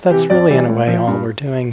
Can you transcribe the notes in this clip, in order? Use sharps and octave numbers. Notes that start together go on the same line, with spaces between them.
C3 E3 G4
F2 D5
E3 G3
A2
F3
G2